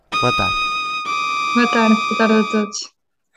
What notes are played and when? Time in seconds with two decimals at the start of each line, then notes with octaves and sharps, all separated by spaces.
0.13 D#6
1.06 D6 D#6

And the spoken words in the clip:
Boa tarde. Boa tarde, boa tarde a todos.